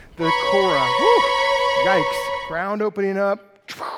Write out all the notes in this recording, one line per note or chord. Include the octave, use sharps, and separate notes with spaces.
B4 C#5 A#5 B5 C#6